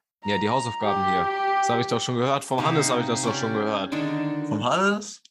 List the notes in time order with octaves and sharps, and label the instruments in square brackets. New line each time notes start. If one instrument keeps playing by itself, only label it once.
[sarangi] A#5
G4
G4
[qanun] C3 A#3 D#4 F5
C#4 G4 D5
D3 D#3 G#3 D4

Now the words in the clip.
Ja, die Hausaufgaben hier. Das habe ich doch schon gehört. Vom Hannes habe ich das doch schon gehört. Vom Hannes?